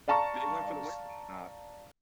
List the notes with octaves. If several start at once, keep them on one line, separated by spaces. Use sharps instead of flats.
D5 F5 A5 A#5 C#6